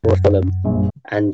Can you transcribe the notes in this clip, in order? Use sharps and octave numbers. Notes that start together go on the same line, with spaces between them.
F#2
A#1 G2